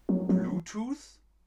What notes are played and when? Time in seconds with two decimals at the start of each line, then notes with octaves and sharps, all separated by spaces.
0.09 F#3
0.29 F#3